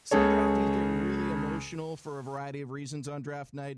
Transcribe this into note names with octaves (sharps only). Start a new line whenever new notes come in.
C#2 C#3 G#4 A4 C#5